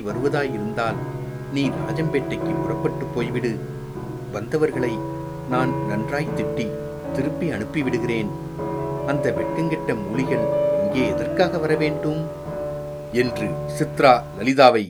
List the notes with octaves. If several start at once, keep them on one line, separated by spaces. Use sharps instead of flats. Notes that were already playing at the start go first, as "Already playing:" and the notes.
C#2 B2 E4
G#4
C#2 B2
D2 C#3 E3 E4
F#4
E4
F#4
E4
D2 C#3 E3
C#2 B2 A3
C#2 B2
E2 C#3 E3
E2 C#3 E3
E2 D3 A3
E2 D3 C#4
D2 C#3 E3
D2 C#3 E3 G#4
E5
D5
C#5
C#2 C#3 E3
C#2 C#3 E3 A4
D5
C#5
D5
G#4
E2 D3 D4
B3
E4
F#4
E2 D3 G#4
D2 D3
D2 D3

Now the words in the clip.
வருவதாயிருந்தால் நீ ராஜம்பேட்டைக்கு புறப்பட்டு போய்விடு. வந்தவர்களை நான் நன்றாய் திட்டி திருப்பி அனுப்பிவிடுகிறேன். அந்த வெட்கங்கெட்ட மூலிகள் இங்கே எதற்காக வர வேண்டும்? என்று சித்ரா லலிதாவை